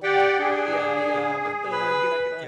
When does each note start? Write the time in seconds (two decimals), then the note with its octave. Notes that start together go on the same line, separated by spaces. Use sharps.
0.03 G4 D5 F#5 G5
0.39 D4 G#4
1.72 B4